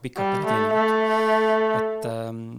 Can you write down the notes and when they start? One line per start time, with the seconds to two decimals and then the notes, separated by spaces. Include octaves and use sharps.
0.17 G3
0.46 A3
0.74 A3